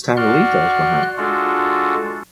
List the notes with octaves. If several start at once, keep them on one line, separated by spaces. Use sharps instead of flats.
F#4 D5 F#5 C6 F6 F#6
G#3 D4 F4 F#4 A4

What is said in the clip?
time to leave those behind.